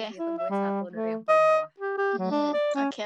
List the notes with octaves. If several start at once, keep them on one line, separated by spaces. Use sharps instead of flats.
E4
E5
G3
A3
D#5
G4
G4
F#3
D4
D5
C#4